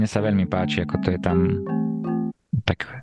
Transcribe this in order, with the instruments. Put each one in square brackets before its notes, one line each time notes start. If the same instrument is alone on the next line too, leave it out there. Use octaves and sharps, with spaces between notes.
[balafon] D3 A3 D4 A4
D3 A3 D4
G3 C4
G3 C4 G4
E3 A3 C4
E3 A3 C4 F4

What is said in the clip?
Mne sa veľmi páči, ako to je tam tak